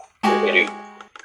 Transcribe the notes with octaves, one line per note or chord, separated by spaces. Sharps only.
G#3 F#4 G4 G#5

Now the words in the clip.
违背律法，